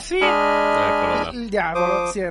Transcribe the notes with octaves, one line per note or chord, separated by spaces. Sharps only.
G#3 D4 D#5 G#5 B5 F6
F3 C5 D6 D#6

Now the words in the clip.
sì? Eccolo là. Il, il diavolo si è